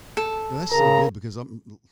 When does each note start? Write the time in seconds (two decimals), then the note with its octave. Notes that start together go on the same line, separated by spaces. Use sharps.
0.17 A4
0.72 C#3 A#4 A#5